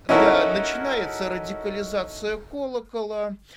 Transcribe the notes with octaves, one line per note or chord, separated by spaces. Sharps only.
C#4 D#4 E4 F#4 A4 A#4